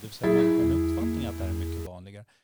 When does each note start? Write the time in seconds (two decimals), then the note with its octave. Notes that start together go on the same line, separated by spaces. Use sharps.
0.23 F#3 E4 G#4
0.62 E2
1.01 A#3
1.39 E2